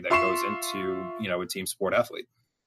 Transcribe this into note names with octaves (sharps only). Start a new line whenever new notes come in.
F4 E5 C6 C#6 C7 E7